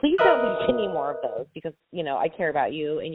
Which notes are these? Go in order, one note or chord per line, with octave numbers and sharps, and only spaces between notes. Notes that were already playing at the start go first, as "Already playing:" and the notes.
A#4 B4 D#5 E5 D#6 F#6